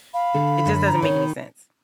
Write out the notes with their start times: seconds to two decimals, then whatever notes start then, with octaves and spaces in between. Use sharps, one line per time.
0.14 F5 B5
0.35 D3 A4
0.66 F#2
0.87 A#5
1.02 D#3 C#5